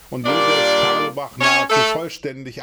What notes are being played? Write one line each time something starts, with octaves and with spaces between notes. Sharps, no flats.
A#2 G3 A#3 D4 D5
C#4 C#5
A3 A4